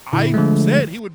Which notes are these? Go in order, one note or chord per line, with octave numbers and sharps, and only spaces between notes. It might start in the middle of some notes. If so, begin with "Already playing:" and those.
A#2 D3 E4
D3 F3 G#3 A3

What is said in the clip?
I said he would